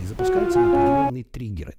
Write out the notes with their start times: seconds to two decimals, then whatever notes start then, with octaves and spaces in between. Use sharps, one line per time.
0.19 F#4
0.37 F4
0.55 F4 G#5
0.73 C#4 G#5